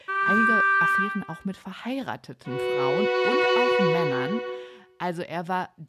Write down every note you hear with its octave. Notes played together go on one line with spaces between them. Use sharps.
G4
F#4 B4